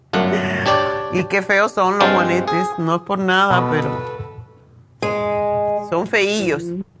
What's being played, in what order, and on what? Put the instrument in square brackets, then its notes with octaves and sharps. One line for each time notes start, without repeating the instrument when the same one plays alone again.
[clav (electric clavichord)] G1 F#2 A3 F#5
D4 G4 C#5 D5
G2 G#3 C4 F5 G5 A5
G#4
[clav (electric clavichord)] B2 [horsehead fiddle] A4 B4
[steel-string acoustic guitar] G#3